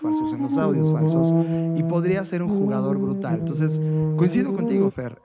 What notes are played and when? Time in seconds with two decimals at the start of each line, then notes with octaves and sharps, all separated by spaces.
0.02 D#4
0.38 C#4
0.50 C#4
0.62 G3
0.74 D#3
0.98 D#3
1.09 E3
1.45 E3
2.45 G#3
2.54 G3
2.66 G#3
2.78 G3
3.27 E3
3.38 E3
3.51 D#3
4.27 E3
4.35 G3
4.47 G3
4.59 A#3
4.71 G3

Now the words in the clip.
falsos, en los audios falsos, y podría ser un jugador brutal. Entonces, coincido contigo, Fer.